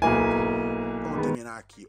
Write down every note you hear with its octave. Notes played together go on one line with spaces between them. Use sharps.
B1 B2 A#3 E4 G#5
D#3 G#3 B3